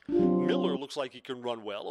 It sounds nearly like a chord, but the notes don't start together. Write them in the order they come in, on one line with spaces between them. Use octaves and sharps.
D4 F4 G4 F#3 C4